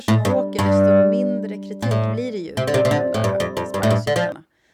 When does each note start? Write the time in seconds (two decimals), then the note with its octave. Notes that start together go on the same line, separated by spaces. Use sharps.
0.08 A2
0.25 G2
0.59 G2
1.82 A#2
1.91 A2
2.57 C3
2.67 D3
2.74 C3
2.85 C3
2.91 D3
3.14 A2
3.24 G2
3.40 F2
3.57 F2
3.74 G2
3.83 A2
3.91 G2
4.07 D3
4.16 F3